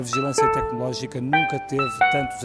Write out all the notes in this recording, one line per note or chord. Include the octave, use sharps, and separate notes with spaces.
E6
A4
G5
E6
F#5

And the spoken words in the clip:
vigilância tecnológica nunca teve tantos